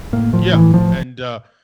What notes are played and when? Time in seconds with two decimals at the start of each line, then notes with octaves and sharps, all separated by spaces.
0.13 A2 A#3
0.33 A2 F3
0.53 A2 E3
0.74 A2 F3